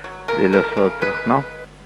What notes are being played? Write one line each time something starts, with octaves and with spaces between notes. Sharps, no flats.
F#3
C#3 A#4
A3 A#4
C#3
G#3 B4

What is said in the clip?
de los otros, ¿no?